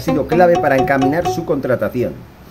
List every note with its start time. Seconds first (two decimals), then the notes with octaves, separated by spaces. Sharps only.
0.08 C4
0.32 A#3
0.55 F#4
0.79 F#4
1.02 F#4
1.25 F#4